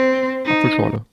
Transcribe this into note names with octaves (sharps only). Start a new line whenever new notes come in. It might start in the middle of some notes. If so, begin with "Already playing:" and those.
Already playing: C4
D#4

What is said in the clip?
Apfelschorle.